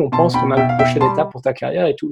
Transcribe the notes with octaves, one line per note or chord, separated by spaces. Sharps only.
B2 A5 C6
B2 G5 B5
B2 E5 G5
F5
B2 E5 G5
G3 A5 C6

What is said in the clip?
On pense qu'on a la prochaine étape pour ta carrière et tout.